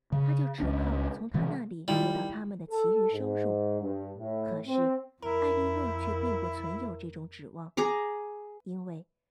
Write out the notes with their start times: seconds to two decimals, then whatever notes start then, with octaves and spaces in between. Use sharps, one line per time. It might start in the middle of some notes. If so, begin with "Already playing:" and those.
0.12 C#3
0.60 C#2 C#4 D4
1.34 C3 E3 F3
1.88 D#3 G3 E4 F4
2.70 A4
3.13 G#2
3.82 G2
4.18 A2
4.67 C4
5.22 F2 F3 E4 A#4
7.77 G#4 A#5 D6